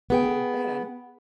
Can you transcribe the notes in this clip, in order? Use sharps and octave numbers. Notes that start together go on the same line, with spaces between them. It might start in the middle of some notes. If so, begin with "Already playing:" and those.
B3 G#4 G5